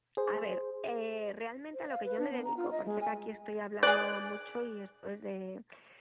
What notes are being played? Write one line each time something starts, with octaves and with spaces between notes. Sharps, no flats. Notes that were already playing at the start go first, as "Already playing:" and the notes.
G#4 C5
C5
F5
B4
D4
B3
A#5
F4
D#5
G#3
G#5
G#4 D5 F#6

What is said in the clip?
A ver, eh, realmente a lo que yo me dedico, parece que aquí estoy hablando mucho y después de,